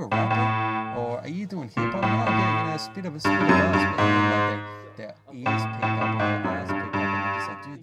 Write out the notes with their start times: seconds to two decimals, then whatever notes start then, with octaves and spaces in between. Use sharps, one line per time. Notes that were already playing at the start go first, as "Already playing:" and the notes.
0.11 A2
0.30 A2
1.77 A#2
2.02 A2
2.26 A2
3.25 G2
3.40 G2
3.49 F#2
3.73 G2
3.98 G#2
5.46 A2
5.82 A2
6.01 A2
6.19 G#2
6.44 F#2
6.69 G2
6.93 G2